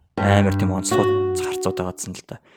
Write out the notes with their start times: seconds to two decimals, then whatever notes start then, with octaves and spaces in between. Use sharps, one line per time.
0.17 G2
0.91 F#4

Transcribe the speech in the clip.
Амар тийм онцлогуд харцууд байгаадсан л да.